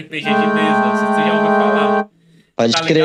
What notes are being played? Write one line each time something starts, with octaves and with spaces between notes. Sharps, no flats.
G#3 A3 G5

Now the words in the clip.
RPG de mesa. Não sei se tu já ouviu falar, mano. Pode tá crer.